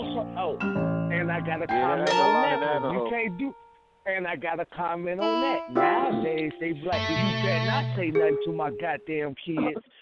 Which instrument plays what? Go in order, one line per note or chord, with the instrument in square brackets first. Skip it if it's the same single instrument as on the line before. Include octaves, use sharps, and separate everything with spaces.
[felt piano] A#1
G3 F6 E7
A1
G5 G#5 C7
[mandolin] A#4 A5
[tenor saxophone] E4
[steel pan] E4 F4 G4 D5 E5 F5
[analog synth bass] G2 [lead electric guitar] A3
[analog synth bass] B2
[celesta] G#4